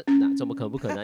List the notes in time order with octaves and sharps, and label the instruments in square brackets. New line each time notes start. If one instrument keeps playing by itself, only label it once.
[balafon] C#4